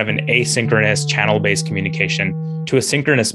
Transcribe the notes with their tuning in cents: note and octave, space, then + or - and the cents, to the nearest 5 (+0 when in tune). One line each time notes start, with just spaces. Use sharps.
D#3 -45
D3 -5
D#3 +40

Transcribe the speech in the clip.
of an asynchronous channel-based communication to a synchronous